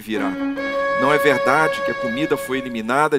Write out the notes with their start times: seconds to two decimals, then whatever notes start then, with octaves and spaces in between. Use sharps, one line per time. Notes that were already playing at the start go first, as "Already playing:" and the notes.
0.14 C#4
0.58 C#5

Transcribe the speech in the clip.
virá. Não é verdade que a comida foi eliminada